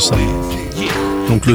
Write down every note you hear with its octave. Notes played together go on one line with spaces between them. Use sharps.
F2
G2
A2
G2